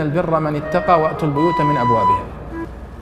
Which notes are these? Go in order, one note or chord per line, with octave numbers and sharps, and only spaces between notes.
D#5
G#4
B5
E4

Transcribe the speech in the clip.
البر من اتقى وأتوا البيوت من أبوابها.